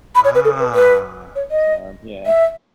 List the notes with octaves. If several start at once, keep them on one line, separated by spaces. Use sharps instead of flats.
B5
C#5
B4
A4
B4
B4
C#5
D#5
E5